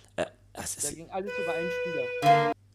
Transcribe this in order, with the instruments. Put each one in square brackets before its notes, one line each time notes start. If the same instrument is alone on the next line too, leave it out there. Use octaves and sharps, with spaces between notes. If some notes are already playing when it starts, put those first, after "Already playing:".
[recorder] B4
[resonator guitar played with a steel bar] D3 A#3 [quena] F5